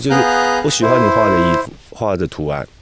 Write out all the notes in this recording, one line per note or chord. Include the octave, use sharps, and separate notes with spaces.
B3 G#4 F5 A#5 F#6 G6
E4 C5